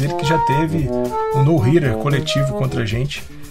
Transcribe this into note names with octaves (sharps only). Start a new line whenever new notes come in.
F3
A#4
G2
B2
A4
F#3
A2
D#3
D#5
G#3
E2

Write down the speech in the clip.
Ele que já teve um no-hitter coletivo contra a gente.